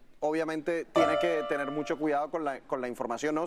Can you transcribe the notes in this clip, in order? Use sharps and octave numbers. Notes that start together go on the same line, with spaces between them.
D5 E5 F5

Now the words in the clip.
obviamente tiene que tener mucho cuidado con la, con la información, ¿no?